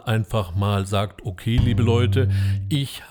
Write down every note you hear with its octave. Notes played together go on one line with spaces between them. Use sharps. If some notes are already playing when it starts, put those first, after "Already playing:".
G2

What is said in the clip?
einfach mal sagt, okay, liebe Leute, ich